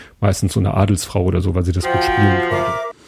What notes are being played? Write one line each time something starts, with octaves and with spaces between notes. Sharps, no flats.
F3 F#4 G5
A#4 E5 D6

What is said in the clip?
meistens so eine Adelsfrau oder so, weil sie das gut spielen konnte.